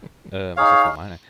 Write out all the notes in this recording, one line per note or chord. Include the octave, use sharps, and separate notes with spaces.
D#4 G#4 C#5 F5